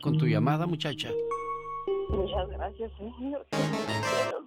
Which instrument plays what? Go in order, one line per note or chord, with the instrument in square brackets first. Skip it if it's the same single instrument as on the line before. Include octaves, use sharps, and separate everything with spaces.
[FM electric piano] D#3
A#4
C#6
G4
C#2
[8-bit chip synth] D#3 G#3 C#4
A3
A2 A#5
C5 D5 E5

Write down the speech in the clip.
con tu llamada, muchacha. Muchas gracias, señor. Adiós,